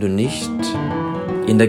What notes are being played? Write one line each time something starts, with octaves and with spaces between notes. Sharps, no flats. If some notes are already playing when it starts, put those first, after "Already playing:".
D#2
A#3
E4
D3
E3
F#3
F#4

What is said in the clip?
du nicht in der